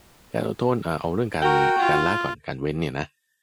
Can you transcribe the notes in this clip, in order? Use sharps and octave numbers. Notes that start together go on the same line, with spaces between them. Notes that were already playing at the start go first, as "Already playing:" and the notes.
F#4 A#4 G5
F4